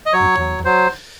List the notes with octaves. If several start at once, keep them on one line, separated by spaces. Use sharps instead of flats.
D#5
F#3 C#5
F#3
F#3 C5